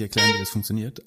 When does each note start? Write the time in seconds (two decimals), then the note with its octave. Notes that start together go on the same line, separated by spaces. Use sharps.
0.18 A#4